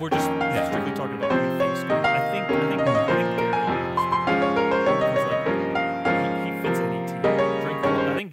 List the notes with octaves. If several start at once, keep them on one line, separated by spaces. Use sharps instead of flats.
F2 D#3 A#3 C#4 G5
F5
D#5
G#2 G3 C#4
C#5
C3 F3 C4 C5
C#5
C3 D#3 A#3 D#5
F5
C3 D#3 A#3 C#4
D#5
C#5
D#5
A#2 F3 A#3 C5
A#4
G#5
F2 C3 F3
C6
C6
G#2 F3 G#3 C#4 F5
C#5
A#4
C5
C3 D#3 G3 C#5
D#5
C#5
D#5
G2 F3 A#3 C#4
F5
G#2 F3 A#3 C#4 F5
C3 F3 A#3
C#3 G3 A#3 C#4 D#5
C#5
G2 D#3 G#3 C#4 C#5
C5